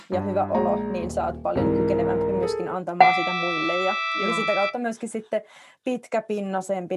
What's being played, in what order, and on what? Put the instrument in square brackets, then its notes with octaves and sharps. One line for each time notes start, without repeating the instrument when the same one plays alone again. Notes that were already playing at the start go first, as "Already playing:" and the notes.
[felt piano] G2
A#1 G#3 A#5
D#1
[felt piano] C2 G#2 E3 [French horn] A#4
[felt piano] G#4 A4
[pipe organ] E5 D6 [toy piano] F#5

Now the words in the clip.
ja hyvä olo, niin sä oot paljon kykenevämpi myöskin antamaan sitä muille. Ja, ja sitä kautta myöskin sitten pitkäpinnasempi